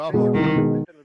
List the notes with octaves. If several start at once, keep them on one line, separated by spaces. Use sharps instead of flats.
B2 G#3
C2 D#3
B2 G#3